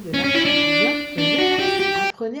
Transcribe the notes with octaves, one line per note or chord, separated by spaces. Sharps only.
C#4
C#4
E4
D4
D4
F#4
G4
G4